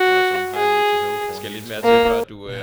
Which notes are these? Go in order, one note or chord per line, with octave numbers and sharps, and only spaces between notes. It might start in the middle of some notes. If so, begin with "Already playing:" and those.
Already playing: F#4
G#4
A#3